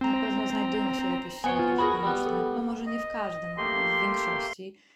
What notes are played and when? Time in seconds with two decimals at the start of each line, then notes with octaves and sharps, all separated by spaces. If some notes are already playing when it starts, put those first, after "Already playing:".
0.01 C4 A#5
1.44 B3 C5 C#5 F#5 G#5
1.59 F4
1.78 F#4 G#4 A#4 B5
2.03 G3 B3
2.26 A4
2.86 D#5
3.58 A3 A#3 G4 C6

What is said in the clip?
na pewno znajdują się jakieś środki higieniczne. No może nie w każdym, ale w większości.